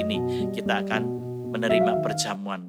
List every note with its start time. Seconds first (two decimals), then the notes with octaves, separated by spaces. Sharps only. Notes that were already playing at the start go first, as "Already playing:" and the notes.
Already playing: F#2 D#5
0.14 B2
0.40 G3
0.66 G3
0.92 B2
1.18 B2
1.44 B2
1.69 F#3 E5
1.81 F5
1.92 D#3 E5
2.09 F5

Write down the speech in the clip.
ini. Kita akan menerima perjamuan